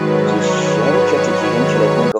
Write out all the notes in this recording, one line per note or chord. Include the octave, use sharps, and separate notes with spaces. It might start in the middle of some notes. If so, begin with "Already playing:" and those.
Already playing: G#2 D#3 F#3 B4
C#5
B4
C#5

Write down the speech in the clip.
10 czy 9-letniego